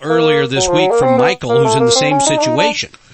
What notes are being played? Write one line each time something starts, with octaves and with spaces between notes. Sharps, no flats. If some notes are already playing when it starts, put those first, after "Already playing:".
A#3
F#3
F3
F#3
A#3
C4
B3
A#3
A3
A#3
C4
C#4
D#4
D4
D#4
D4